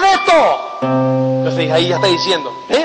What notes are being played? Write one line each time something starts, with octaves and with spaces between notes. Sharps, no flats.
D6
C3
B5